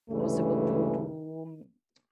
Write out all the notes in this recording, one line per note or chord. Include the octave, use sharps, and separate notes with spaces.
D2 G2 C#3 E3 G#3 A3